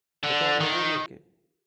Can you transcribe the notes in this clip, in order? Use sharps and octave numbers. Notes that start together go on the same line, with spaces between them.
D3
D#3